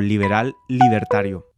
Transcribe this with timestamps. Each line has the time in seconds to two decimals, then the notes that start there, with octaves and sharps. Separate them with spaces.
0.23 B5
0.81 F#5
1.11 B4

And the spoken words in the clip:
liberal libertario,